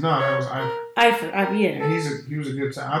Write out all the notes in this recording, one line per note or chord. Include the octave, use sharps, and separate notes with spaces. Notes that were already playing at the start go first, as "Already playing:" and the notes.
C#5
A#4
A#4
A#4
A4